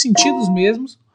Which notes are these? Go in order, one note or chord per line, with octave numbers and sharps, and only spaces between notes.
E4 F#4 F5 A#5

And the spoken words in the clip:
sentidos mesmos